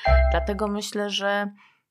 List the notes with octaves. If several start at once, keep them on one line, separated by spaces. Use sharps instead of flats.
C2 E5 G5 C7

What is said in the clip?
Dlatego myślę, że